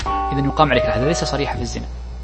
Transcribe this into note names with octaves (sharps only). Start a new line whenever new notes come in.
D4 G4 C#6
D#5
F#4 D5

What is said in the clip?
إذا يقام عليك هذا ليس صريحا في الزنا.